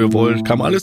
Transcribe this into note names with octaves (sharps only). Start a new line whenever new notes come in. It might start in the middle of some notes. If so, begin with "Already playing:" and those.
Already playing: A2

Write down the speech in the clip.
ihr wollt. Kam alles